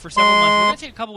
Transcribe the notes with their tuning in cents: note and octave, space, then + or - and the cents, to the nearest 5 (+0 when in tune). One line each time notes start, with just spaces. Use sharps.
G#3 +5 C6 -10